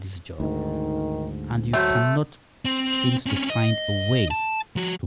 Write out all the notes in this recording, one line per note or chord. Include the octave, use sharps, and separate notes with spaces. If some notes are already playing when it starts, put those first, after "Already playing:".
D2 G#2 D#3
F#3 A3 C5
C4
C4 C#4
D#5
A5
F3 F#4